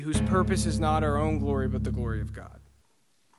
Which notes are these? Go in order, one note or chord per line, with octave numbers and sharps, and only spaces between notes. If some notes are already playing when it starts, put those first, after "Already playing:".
C#2 G#2 A3